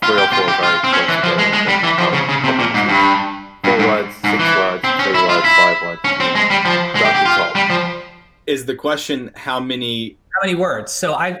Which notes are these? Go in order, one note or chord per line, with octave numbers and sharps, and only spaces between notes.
F4
G4
F4
G4
F4
C4
C#4
E3
F3
G#3
G#3
G3
E3
F3
C#3
C#3
C3
A#2
G#2
G2
G2
G#2
G#2
E3
C4
C#4
E4
F4
E4
C#4
C4
G#3
G3
F3
G#3
G4
G4
F4
G3
F3